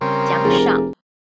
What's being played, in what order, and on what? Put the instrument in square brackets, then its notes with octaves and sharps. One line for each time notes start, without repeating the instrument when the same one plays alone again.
[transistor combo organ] C#3 G3 C4 [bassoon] A#4
[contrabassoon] F1 [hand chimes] G#4